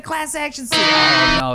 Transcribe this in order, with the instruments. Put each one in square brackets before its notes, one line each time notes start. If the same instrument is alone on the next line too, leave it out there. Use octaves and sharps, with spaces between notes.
[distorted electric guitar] E3 [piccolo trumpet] D#4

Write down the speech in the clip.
a class action suit." Oh no,